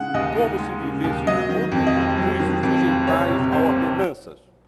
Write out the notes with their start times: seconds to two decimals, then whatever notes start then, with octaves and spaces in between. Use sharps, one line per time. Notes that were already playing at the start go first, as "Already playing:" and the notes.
Already playing: C#3 G#3 D#4 F#5
0.14 D#2 D#5
0.36 D#4
0.59 G#3
0.82 C#3
1.04 D#2
1.27 F#3 D#5
1.49 D#3
1.72 F2
1.87 D#5
1.95 F1
2.17 F#3
2.40 D#3
2.63 F2
2.85 F1
3.07 F#1 C#5
3.30 C3
3.52 F2 C5
3.76 F#1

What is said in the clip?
como se vivesses no mundo, vos sujeitais a ordenanças.